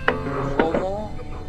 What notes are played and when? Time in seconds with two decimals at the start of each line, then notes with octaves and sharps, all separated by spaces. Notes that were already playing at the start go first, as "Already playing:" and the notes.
Already playing: C5
0.09 F2
0.26 C#3
0.43 C#3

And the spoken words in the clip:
como ¿cómo